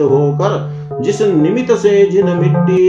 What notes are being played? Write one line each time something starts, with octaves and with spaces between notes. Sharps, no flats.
D3
C#3
D3
D3
F3
F3
D3
F3